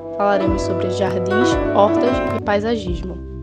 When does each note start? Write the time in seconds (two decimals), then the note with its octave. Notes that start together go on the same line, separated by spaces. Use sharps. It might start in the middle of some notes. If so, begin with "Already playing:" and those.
Already playing: E3
0.32 D4
0.40 B2 E4
1.30 F#4
1.41 E4
1.51 A2 D4
1.88 E4
1.96 D4
2.06 C4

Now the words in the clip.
falaremos sobre jardins, hortas e paisagismo.